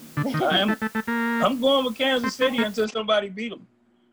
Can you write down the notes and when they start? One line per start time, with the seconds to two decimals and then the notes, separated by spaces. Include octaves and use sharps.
0.17 D3
0.34 D#3
0.51 F#3
0.68 A3
0.82 A3
0.95 A3
1.08 A#3
2.24 C4
2.42 C4
2.58 A#3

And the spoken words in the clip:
I am I'm going with Kansas City until somebody beat them.